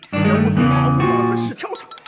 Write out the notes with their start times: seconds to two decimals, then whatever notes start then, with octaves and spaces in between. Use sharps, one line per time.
0.13 G2 D4
0.16 D#3
0.25 G#3
0.35 A3
0.56 E2 C#3 E3 B3
0.71 C#4
0.99 A#2 F3 F#4